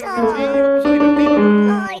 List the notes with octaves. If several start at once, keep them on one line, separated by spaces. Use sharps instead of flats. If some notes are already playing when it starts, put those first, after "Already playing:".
A#3
A3
C#4
C#4
D4
D4
D4
D4
G#3